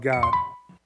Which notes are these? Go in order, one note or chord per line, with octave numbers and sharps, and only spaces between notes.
C#7
C6
B5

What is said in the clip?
God.